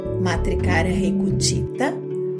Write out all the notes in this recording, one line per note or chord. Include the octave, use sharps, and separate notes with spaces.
A1
D1
F#1
G3 A3
E2 C3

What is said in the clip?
Matricaria recutita